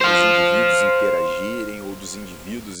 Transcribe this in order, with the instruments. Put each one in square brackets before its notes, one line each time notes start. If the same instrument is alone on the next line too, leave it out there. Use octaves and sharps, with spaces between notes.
[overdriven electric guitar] C5 F5